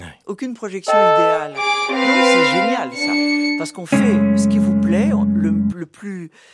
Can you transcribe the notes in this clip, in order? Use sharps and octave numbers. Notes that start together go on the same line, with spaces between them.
A4 D#5 G5 A5
G#4 D6
C4 B4 F5
D4 C#7
F#2 A#2 C#3 G#3 A3 C#4